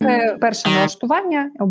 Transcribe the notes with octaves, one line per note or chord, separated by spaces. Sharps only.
A3 D4 G#6
D#3